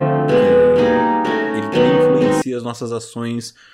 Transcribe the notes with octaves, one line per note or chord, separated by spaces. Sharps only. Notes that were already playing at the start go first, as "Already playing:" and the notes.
Already playing: D3 F3 A3 C4
B2 G#3 B3
G3 A#3 D#4 G#4
A3 C#4 F#4 A#4
D#3 F#3 B3 D#4
G#3 C4 D#4